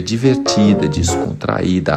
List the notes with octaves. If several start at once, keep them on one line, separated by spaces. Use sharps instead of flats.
C#4
F4 A4 C#5 D#5 F5 D6
F3 G3 A#3
A#4
F2 B2
C#4 F4 G#4 A4 C5 F#5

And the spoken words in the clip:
divertida, descontraída,